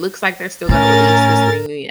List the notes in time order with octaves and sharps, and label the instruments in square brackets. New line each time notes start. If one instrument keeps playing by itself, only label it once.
[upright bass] A2 [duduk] C#4 [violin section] A#4 A6